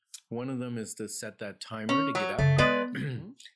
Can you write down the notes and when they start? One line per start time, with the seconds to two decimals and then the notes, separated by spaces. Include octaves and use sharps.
1.89 C#4
2.15 F#3
2.38 F#2 C#3 A3
2.58 G#3 B3 B4 D5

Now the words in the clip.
One of them is to set that timer to get up. Mhm.